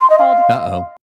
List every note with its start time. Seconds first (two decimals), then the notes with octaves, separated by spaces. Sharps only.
0.01 C6
0.10 D#5
0.19 F5